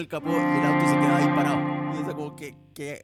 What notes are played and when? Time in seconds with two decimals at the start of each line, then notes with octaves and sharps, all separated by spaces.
0.23 D3 F3 C4 D4